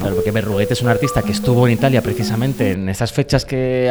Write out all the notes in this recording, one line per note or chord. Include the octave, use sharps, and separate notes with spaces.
A4
B4
B4
D6
G#3
B4
A#3
F#4
G#3
C4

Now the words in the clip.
Claro, porque Berruguete es un artista que estuvo en Italia precisamente en esas fechas que